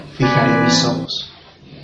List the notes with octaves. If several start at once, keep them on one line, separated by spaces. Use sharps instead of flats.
A2 E3 C4 B4 D5 G#5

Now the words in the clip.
fijaré mis ojos,